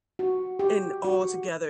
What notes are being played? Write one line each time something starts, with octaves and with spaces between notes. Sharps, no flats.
F#4
G4
F#4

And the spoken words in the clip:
And all together